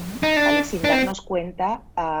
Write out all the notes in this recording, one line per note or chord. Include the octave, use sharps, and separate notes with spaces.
D#4
D4
D4
C4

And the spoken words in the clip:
¿Vale? Sin darnos cuenta,